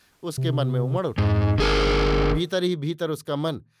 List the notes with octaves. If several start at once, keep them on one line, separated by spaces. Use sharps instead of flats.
C3
F2 G#2
G1 D3 G#4 A#4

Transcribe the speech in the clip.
उसके मन में उमड़ उठा। भीतर ही भीतर उसका मन,